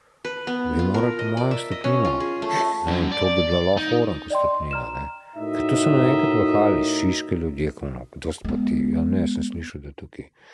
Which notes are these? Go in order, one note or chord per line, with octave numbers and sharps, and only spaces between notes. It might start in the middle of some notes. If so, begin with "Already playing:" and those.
B4
B3
F4
A#4
D#5
D5
E5
D#5
C#4
F4
G#4
A3
F#2
D5
D#4
D5 D#5 G5 C6
A#5 F6 E7
A2 D#4 F#4 A#4 D#5 E5
G#3 B3